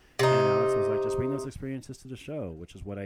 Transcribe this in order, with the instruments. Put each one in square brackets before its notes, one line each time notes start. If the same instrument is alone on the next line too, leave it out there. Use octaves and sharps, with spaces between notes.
[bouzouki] C3 D#4